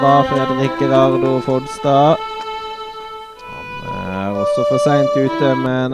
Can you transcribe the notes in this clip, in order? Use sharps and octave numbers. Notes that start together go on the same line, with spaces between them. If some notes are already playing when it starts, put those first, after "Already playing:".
Already playing: C4
E4
F4
A4
B4
D5
E4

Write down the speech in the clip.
da. Fredrik Gerardo Fodstad. Han er også for seint ute, men